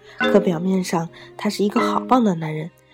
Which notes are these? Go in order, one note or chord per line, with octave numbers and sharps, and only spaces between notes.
A#3 D#4 G#4 C5
G#3 D#4 G#4